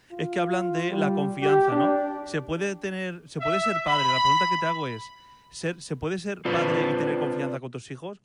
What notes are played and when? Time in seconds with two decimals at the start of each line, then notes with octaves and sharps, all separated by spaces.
0.12 F4
0.90 G3
1.43 G4
1.72 D4
3.41 E5
3.87 B5
6.45 C4 D4 F4 B4 C5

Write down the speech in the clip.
es que hablan de la confianza, ¿no? Se puede tener, se puede ser padre. La pregunta que te hago es, ser, ¿se puede ser padre y tener confianza con tus hijos?